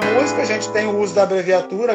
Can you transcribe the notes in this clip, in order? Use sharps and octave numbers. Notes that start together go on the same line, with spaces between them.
A2 G#3 D4 G#4 B4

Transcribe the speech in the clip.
música a gente tem o uso da abreviatura